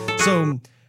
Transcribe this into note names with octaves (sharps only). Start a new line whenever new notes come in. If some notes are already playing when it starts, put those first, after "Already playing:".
Already playing: A2 F#3
A4
F#4 G#4